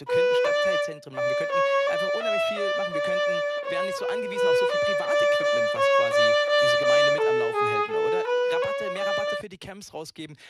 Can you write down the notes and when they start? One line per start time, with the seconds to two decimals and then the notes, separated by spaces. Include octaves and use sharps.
0.09 B4
0.44 D5
1.16 D5
1.52 C#5
1.87 D5
2.23 E5
2.58 D5
2.94 D5
3.65 C#5
4.00 B4
4.36 B4
4.72 D5
5.07 D5
5.43 D5
5.78 C#5
6.13 D5
6.50 D5
6.85 D5
7.21 A4
7.56 G#4
7.91 A4
8.27 B4
8.62 C#5
8.98 D5